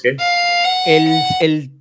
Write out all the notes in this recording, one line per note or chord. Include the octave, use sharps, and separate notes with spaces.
F5
F#5
F#5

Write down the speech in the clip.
qué. El, el